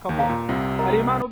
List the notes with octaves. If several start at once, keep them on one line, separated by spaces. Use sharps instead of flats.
D#2 D#3
F5 A#5
A#2
C2 C3 F4
A#4 D#5 A#5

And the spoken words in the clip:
ka muuqdo. Aliimaanu